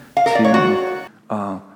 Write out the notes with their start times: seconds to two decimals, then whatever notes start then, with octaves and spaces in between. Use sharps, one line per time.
0.17 F5
0.26 A#4
0.35 D5
0.45 C#5
0.54 F#4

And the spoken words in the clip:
to uh,